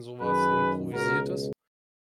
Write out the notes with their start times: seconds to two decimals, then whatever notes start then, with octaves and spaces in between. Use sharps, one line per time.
0.21 F#2 D#3 G#4 B4
0.92 C#2 B2 F#4 A#4